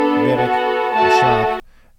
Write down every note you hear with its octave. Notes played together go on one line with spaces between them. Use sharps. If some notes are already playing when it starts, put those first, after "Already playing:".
Already playing: B3 D4 A4
B3 F#4 A4
A3 F#4 A4 A5